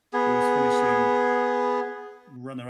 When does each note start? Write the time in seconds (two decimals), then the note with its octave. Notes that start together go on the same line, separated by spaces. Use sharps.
0.13 B3 G#4